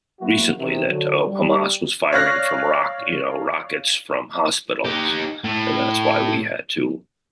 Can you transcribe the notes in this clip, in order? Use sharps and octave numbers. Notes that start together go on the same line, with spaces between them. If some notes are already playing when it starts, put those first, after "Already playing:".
F#3 A#3 E4 F#4
E2 C3 D#3
D3 F#3
G3
C#5 D5 F5 F6 F#6 A#6
D#4 G4
A2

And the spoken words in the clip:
recently that oh, Hamas was firing from rock, you know, rockets from hospitals and that's why we had to